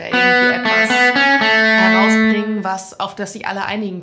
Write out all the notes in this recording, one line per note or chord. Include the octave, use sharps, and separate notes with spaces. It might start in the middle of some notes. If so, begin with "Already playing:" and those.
B3
A3
B3
C#4
A3